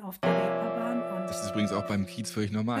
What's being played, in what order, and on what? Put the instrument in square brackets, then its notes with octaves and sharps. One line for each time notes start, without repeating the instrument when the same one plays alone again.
[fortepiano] C3 A#3 [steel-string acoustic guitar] F3 G#5 [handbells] C#5 [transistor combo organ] D5 E5